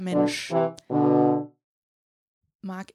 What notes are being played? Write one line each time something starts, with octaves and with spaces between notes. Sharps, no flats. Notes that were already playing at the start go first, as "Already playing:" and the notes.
B2 D3
C3 E3
B2 D3